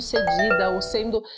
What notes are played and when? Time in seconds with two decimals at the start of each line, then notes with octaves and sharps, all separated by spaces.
0.16 D5
0.27 G5
0.39 E5
0.50 B4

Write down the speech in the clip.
cedida, ou sendo